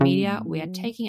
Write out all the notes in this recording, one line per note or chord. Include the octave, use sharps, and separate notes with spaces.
C#3
A2
E3
F#3
A3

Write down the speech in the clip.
media, we are taking